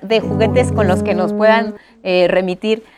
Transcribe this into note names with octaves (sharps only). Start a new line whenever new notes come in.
F#2 D3 B3
G#3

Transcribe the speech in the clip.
de, juguetes, con los que nos puedan eh, remitir